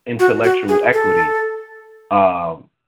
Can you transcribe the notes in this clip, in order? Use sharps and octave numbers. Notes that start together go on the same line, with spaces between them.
F#4
F#4
G#4
A4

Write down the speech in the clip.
intellectual equity uh,